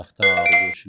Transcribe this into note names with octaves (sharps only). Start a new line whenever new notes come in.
B4 C7
F5
D7
F5 C7